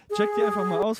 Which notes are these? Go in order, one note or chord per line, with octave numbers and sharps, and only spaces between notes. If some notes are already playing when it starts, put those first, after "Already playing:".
G#4
G#4